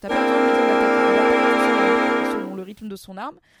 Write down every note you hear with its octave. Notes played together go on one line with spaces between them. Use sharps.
A#3 C4 D4 E4 G#4 A#4